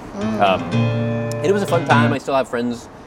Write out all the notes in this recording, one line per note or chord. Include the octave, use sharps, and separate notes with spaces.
A2
G2
F2
A#2 D3
D3
C#3
A#2 D3